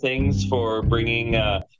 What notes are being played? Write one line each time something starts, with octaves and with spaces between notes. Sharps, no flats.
G2 C4
G#2 B2
E1